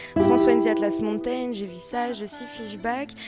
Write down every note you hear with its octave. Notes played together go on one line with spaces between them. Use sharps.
E4 G4